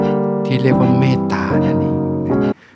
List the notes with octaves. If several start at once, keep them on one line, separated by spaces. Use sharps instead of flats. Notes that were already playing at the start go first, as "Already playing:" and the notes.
Already playing: D3 G3 A#3 D4
G2 E3 G3 C4
F#2 C#3 F#3 A#3 D#4
B2 G#3 C#4